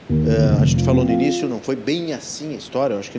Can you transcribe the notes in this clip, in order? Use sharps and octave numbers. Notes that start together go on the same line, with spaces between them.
D#2
D3
F1
F1
F3
C4
F4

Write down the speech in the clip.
Uh, a gente falou no início, não foi bem assim a história, eu acho que